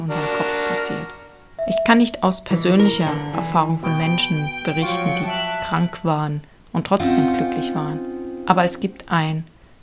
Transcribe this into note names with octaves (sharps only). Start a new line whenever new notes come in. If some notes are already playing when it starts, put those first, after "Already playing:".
D4 F#4 A#4
E5
E3
A#4
D3
E3
B2 G5
F3 F#3 F4 C#6
E5 A5 F#6
C4 C#4 D#4 F4 C5 F#5